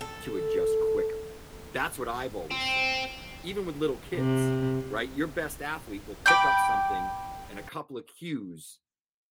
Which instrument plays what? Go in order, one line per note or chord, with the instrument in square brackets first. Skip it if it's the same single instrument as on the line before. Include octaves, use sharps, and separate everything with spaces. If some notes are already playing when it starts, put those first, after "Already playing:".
[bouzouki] A4
[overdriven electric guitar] C4
[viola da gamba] C3
[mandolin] G5 B5 D6 G6